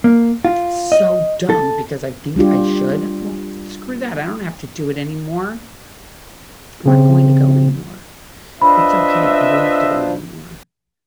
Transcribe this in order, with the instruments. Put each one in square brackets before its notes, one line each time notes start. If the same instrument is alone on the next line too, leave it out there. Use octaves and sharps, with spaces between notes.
[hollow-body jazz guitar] A#3
F4
D#5
A4
[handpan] G3 D4 F4 G4
[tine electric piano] C#3 C4
[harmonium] D4 F4 C5 [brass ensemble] B4 D#5 E5 [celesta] B5